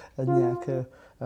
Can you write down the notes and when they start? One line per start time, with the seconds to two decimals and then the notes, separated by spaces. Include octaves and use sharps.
0.27 F4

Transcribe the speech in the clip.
nejaké